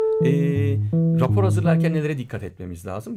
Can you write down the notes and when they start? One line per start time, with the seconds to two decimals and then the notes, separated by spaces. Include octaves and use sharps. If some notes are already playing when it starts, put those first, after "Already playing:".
Already playing: A4
0.21 E3
0.56 G#2
0.93 E3
1.29 G#2
1.65 E3